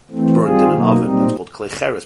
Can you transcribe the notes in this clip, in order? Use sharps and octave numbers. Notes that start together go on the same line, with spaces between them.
E3 A3 C4
D#3 G3 C4 F4 G#4
B2 F#3 A#3 D#4
A#2 G3 C4 D#4